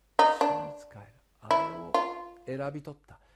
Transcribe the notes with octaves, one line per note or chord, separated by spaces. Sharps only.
D#4
D4
E4
F4